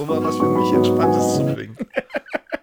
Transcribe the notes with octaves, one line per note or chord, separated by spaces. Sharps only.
G#2 F#3 B3 C#6
C#6
G#2 F#3 B3 C#6
B5
G#2 F#3 B3
G#2 F#3 B3 G#5
D#5
C#3 E3 B3 D#5